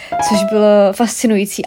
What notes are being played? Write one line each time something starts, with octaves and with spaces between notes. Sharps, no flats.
F5
G#5
B5
E5